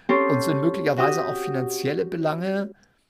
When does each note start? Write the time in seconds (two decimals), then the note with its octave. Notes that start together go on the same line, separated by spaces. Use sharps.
0.09 C4 C#4 G4 A4 C6
0.98 F#4 G4 D#6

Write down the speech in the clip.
und sind möglicherweise auch finanzielle Belange